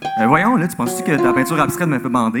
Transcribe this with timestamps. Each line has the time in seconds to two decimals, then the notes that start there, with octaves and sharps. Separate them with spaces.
0.02 G5 G#5
0.86 F#3
1.18 F4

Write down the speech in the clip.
Euh, voyons, là, tu penses-tu que ta peinture abstraite m'a fait bander?